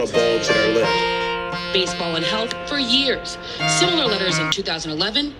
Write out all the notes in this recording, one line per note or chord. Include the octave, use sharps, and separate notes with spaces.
F3 D#5
F3 D5
F3 A#4
F3
F3
C5
D#3 F5
F3
F3
D#3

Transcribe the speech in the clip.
a bulge in her lip. baseball and health for years. Similar letters in 2011